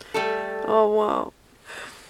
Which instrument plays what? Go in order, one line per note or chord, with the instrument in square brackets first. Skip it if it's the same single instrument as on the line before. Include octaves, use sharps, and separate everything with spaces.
[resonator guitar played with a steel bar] G3 A3 A4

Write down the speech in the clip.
Oh, wow.